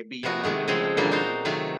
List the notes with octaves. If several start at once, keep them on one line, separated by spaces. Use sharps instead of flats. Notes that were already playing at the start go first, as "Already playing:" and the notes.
C3 F3 B3 F#4 A#4
C3 D#3 G#3 A3
C#3 F3 G#3 C4 F4
A#2 D3 E3 G3 A#3 F4
D#4 F#4 A#4 C5 F5
C3 D#3 F#3 A3 F4